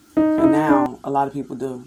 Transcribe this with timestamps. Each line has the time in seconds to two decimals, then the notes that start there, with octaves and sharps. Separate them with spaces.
0.17 D#4
0.38 E4
0.44 D#4
0.69 D4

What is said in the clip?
And now a lot of people do.